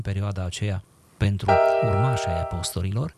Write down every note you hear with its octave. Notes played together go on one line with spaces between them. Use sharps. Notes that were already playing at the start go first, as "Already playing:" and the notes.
G4 A#4 D#5 E5 G5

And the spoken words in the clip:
perioada aceea pentru urmașii ai apostolilor,